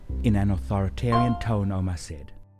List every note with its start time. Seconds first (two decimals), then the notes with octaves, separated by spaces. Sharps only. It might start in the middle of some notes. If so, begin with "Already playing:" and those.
0.09 C2
1.12 F5 C6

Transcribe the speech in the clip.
In an authoritarian tone, Oma said,